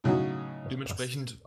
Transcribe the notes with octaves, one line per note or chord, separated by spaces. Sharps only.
A2 C#3 F#3 D#4 F#4